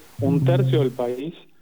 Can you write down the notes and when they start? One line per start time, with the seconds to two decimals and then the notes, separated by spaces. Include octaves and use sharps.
0.19 A2
0.27 E3
0.34 D#3
0.42 C3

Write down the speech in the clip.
un tercio del país